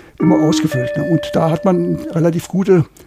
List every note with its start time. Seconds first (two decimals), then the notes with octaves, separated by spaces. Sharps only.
0.20 D#4 G4
0.72 D5